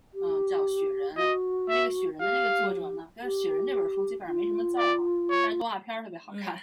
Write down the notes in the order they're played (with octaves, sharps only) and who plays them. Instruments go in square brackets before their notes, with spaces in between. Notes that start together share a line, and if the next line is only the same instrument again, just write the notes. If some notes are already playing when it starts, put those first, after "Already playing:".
[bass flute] G4
[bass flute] F#4 [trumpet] D#5
[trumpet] E5
[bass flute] G4 [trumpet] F5
[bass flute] G4
F4
[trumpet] D5
C#5